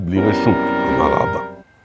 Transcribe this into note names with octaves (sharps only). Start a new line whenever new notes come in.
F#2 C3 G3 B3 C#4 E4 A#4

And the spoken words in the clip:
בלי רשות, אמר אבא.